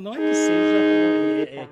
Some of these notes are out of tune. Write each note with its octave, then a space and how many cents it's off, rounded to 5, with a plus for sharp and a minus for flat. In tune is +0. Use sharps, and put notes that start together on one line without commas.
D#4 +0 G#4 +0